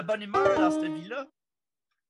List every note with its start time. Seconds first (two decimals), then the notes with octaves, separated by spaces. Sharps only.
0.34 G4
0.45 D5
0.56 D#4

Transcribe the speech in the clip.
de bonne humeur dans cette vie-là.